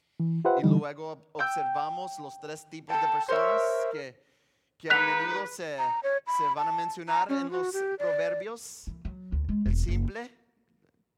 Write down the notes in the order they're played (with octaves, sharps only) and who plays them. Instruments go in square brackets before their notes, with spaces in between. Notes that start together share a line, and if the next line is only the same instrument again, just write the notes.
[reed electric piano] E3
F4 G4 B4 C5 E5 F#5
D3 E3 G3 D#4
[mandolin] G5 E6 G6
[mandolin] A4 G5 [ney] A5
[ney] A#4 [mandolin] C5 C#5 E5
[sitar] G#3 A#3 D#4 [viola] B4 [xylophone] F#6 B6 F7
[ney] A#5
C#5
B5
A5
A#5
C#4
F#4
G4
D5
[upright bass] E3
F#3
D2
G#3
E1
F#1